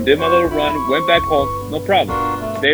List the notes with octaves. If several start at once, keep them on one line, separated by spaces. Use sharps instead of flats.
F#4 C5 C#5
E4 B5
C#6
D4 F4 F#4 A#4
A3